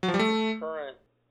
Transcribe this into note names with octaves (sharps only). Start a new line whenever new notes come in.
F#3
F3
G3
A3